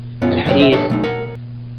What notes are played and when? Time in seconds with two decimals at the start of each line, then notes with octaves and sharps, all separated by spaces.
0.21 F#2 B3 C#4 F4
0.45 F#2 D3 F#3 A#3 C#5 G5
0.60 C5 E5
0.72 D4 F#4 G4 A4 B4 C#5
0.90 B1 A3 D#4
1.04 A#4 F#5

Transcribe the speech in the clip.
الحديث